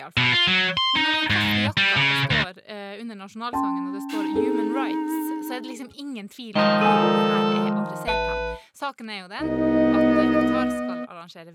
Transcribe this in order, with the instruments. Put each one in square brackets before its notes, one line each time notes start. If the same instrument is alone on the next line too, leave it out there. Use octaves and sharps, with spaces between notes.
[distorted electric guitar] B2
F4
F#3
C6
D#4
G#2
G3
C#3
D2
[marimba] C#4 C6 [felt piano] G5 A5
[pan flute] D#4
[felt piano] C4 G#4 A4
[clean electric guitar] D#3 F3 D#4 [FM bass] G#3 [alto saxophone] D#5 [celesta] G7
[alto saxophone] A4 [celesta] G#5 D#7
[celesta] F4 A#4 D5
[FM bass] A1 [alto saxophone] B4 [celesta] E5 A5
[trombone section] C2 D#4 [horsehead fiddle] B3 D#5